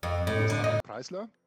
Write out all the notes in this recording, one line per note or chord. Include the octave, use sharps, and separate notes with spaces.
F2
A2
D3
D#4